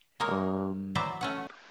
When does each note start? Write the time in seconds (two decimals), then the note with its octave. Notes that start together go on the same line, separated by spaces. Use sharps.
0.20 G#3 A#3 A#4 C#5
0.95 E3 F#3 C5 D5 E5 A#5
1.21 A3 C#4 F#5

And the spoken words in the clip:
嗯，